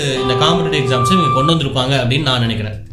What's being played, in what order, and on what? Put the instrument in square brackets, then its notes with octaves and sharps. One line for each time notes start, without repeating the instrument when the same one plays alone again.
[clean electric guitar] G3 B3 G4
[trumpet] D6